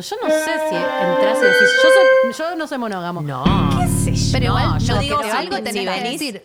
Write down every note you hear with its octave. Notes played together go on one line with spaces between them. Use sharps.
D#4
C4 D4 C5
B4 G6 C#7
C5
D1 F#2 F3